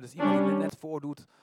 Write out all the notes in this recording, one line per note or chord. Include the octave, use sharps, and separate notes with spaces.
G3 C#4 D4